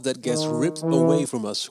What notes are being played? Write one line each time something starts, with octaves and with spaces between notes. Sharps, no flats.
D#3
E3